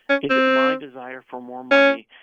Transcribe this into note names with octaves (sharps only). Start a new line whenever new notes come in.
C#4
C4
C#4